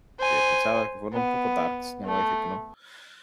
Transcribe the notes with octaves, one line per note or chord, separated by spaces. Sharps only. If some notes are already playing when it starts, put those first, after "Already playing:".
C5 G#5
B3
A3